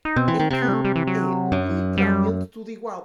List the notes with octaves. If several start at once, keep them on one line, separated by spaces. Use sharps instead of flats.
D#4
B2 C4
E3
D#3
C3 C4
B3
G3
A3
G3
E3
F#3
F#2
G3